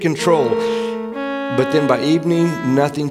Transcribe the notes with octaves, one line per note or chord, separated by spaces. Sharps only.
A3 A#4
C#4
E4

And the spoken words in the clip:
control. But then by evening, nothing